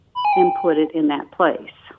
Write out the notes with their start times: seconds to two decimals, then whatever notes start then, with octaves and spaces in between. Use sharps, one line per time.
0.15 B5
0.25 G#5
0.33 G5